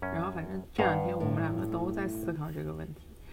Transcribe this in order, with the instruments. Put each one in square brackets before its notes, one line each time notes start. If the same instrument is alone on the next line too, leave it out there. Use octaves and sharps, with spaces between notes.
[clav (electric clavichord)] F#2 C#4
[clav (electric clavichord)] G2 F5 F#5 [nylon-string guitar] B3
[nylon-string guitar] A2